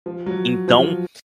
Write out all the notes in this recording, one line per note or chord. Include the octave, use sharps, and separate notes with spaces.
F3
F#3
F3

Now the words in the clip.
Então,